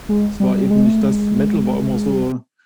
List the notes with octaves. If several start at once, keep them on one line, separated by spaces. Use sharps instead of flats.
G#3
G3
G3
G#3
A3
G#3
G3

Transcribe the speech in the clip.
es war eben nicht das. Metal war immer so,